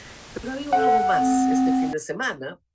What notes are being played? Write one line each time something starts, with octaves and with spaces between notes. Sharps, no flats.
A4 F#5
C4